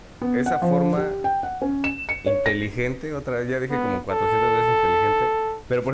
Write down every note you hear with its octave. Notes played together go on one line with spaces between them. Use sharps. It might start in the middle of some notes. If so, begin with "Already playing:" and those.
B3
F#5
F3
G4
G5
F#5
C#4
E7
C#7
C#5
A#6
B3
A4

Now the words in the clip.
esa forma inteligente, otra vez ya dije como 400 veces inteligente. Pero por